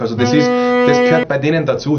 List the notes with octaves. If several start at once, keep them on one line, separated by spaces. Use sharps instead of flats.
B3